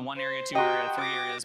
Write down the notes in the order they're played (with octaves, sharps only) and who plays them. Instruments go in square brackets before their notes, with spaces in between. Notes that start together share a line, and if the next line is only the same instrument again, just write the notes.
[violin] C5
[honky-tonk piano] F#4 G4 [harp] D#5 A#5 C6 [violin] G5
[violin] D6 A#6 [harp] A6